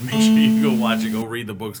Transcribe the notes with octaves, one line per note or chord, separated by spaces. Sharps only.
A3